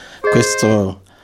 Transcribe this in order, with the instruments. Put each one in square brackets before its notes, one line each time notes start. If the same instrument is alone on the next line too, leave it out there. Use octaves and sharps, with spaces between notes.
[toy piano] G#4 D#5 [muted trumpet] C5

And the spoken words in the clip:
questo,